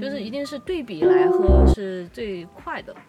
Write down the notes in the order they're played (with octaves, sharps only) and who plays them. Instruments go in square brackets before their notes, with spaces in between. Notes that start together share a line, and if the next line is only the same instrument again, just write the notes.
[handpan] F4 F#4
[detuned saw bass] C2